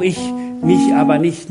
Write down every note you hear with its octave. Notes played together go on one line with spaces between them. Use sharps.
B3
A#3 C#4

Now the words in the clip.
ich mich aber nicht